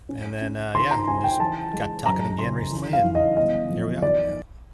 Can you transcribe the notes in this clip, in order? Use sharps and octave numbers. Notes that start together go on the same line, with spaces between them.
C#4
C#4
D#3 C6
A#5
C#4 G#5
G5
E3 A5
G#3
F#2 A#5
C#3 C6
E3
F5
E3
D#5
G1 D#5
F2
D#3 D5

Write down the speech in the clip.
and then uh, yeah, and just got talking again recently, and here we are. Yeah,